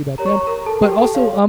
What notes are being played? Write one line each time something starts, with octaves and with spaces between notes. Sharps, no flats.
G4 A#4 C#5 A#5
C#6
A#5
C#6
A#4 A#5
A4 A5
G4 G5
A4 A5
G4 C#5 F5